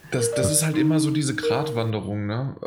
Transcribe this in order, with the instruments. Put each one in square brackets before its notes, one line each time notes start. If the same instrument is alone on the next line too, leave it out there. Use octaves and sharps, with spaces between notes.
[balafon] A#4
D5
D#4
A#4